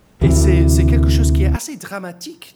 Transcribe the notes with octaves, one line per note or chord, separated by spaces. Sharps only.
D2 C3 E3